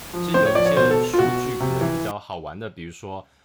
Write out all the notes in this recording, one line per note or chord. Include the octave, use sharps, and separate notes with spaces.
F3
A2 C5
C#5
F3 D5
C#5
B2 C5
A4
F4
B2 F#4
C3
E3